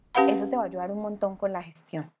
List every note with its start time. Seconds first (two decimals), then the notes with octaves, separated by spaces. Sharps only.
0.15 C#4 G4 B4 F5 F#5 B5